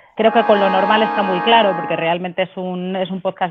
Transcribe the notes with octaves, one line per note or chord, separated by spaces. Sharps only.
A3 A#3 C#4 D#4 C5 G#5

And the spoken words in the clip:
Creo que con lo normal está muy claro, porque realmente es un, es un podcast